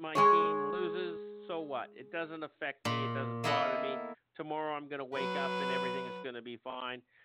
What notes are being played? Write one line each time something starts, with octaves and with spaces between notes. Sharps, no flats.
G#3 G#4 C#5
A#2 B5
A#3 B3 E4 A4 D#5 F#5
F#3 B4